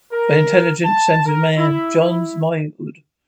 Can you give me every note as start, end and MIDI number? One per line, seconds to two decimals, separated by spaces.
0.13 0.73 70
0.85 1.22 81
1.26 1.47 70
1.58 1.97 64
1.99 2.39 64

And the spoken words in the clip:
for an intelligent, sensitive man. John's boyhood